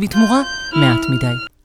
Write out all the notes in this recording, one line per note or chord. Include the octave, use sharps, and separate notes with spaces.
F4 G6
G6
E4 F6
F6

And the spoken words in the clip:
בתמורה? מעט מדי.